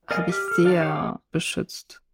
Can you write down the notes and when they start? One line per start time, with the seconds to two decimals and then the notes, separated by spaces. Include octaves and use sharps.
0.11 A#4 D5 D#5 F5 G#5
0.29 G4 F6
0.48 A4 F6
0.64 D#3 D4 F5 A5
0.81 G4 C#5 F5
0.96 G#4 D#5 D6